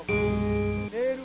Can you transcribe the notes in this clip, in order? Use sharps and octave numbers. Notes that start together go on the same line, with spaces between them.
C2 G2 B2 G#3 G#4 D7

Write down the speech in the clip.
acontecer. Primeiro,